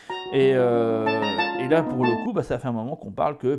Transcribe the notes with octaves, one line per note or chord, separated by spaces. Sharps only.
F#4 A#5
F#4
G3
F4
C#4
C#4
C#4 A5
G#3 A#5
F4 A5
F4
D#4
B3
A3 A5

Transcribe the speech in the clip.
Et, euh, et là, pour le coup, bah, ça fait un moment qu'on parle que,